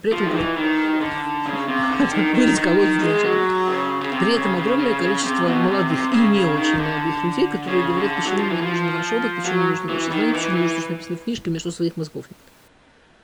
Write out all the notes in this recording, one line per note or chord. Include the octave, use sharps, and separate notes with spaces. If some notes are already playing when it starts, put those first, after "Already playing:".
F3
D#3
E3
D#3
D3
C#3
C3
D3
D#3
D#3
D#3
D#3
G#3
F#3
C#3
C#3
C3
C#3
C#3
C#3
C#3
C3
B2
C3
C3
C#3
C#3
D#3
D3
C#3
D3
F#3
F3
E3
F3
F#3
E3
D#3
E3
E3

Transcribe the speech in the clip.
При этом... Вырыть колодец для начала. При этом огромное количество молодых и не очень молодых людей, которые говорят, почему мне нужен ваш опыт, почему мне нужны ваши знания, почему мне нужно то, что написано в книжке, у меня что своих мозгов нет.